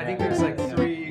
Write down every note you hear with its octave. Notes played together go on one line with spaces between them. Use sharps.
G4 A4
F4
D4 E4
C4 D4
B3 C#4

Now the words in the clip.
yeah, think there's yeah, like yeah. three